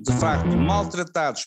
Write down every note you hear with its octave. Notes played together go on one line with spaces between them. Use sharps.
B2
A2
E2
F3
E2